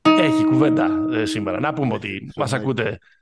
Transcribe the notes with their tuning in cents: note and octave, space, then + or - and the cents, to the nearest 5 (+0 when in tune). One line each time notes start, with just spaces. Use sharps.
D#4 +20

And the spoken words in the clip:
Έχει κουβέντα ε, σήμερα. Να πούμε ότι μας ακούτε